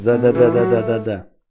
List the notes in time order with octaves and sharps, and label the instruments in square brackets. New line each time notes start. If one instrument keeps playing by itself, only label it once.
[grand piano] B2
C#3
[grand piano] E3 [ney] F#4
[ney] E4
[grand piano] F#3 [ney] F#4
[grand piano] A3